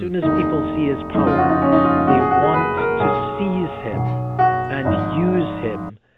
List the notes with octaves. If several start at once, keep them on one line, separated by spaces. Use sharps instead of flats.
F1 D#2 D#3 D#4
F2 C#3 F3 D#4
F4
F#4
D#4
C#4
D#4
F4
F4
F#1 F#2 F3 F#4
G#4
F#4
G#4
B4
A#4
B1 B2 F#3 G#4
B1 B2 F#3
F#4
G#1 G#2 F3 D#4